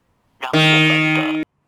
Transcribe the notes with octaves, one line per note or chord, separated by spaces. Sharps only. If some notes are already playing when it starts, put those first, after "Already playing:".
D#3